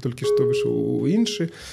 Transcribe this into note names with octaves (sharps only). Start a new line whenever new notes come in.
G#4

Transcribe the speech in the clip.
толькі што выйшаў у іншы.